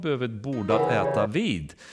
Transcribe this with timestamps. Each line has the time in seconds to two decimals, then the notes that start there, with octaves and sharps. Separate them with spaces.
0.53 D#4
0.70 C#3 E3 A#4 F#5 B5
1.04 G4 C#5 D5